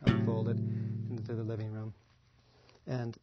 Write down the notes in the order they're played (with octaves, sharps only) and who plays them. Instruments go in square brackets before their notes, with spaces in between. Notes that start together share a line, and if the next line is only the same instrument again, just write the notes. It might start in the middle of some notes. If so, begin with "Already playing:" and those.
[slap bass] A2 C3 F#3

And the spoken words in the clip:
unfold it into the living room. And